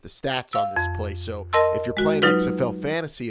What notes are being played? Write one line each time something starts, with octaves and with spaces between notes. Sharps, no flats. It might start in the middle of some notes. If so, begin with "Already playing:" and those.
F5 E6
F2
A#4 D#5 A5 C6 E6
G#3 F#4
F#3 D#4 F4 B4